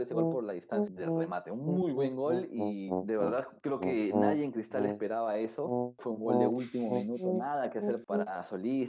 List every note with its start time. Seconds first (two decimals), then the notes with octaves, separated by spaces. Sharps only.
0.12 E3
0.73 G#3
1.04 E3
1.65 D3
1.96 C#3
2.27 B2
2.58 G#2
2.89 F#2
3.19 E2
3.81 F#2
4.11 G#2
4.73 G#2
5.66 B2
6.27 B2
6.88 B2
7.19 F#3
7.80 G#3
8.11 G#3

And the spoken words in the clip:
ese gol por la distancia de remate. Un muy buen gol y de verdad creo que nadie en Cristal esperaba eso. Fue un gol de último minuto, nada que hacer para Solís,